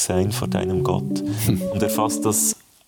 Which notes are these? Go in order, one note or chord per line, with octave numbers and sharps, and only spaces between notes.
F#4
B2
F#3
F#4
C#3
G3
D4
A2
F#3
C#5
A3
D4
A3
A3